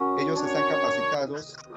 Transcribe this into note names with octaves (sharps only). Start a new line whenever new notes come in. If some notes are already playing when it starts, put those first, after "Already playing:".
Already playing: C#4 F#4 A#4
D4 C#5